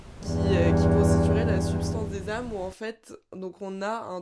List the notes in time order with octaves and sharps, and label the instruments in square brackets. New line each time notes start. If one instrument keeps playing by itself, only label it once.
[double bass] E2 G2